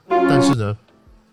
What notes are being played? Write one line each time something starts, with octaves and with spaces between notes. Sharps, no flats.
F#3 C#4 F4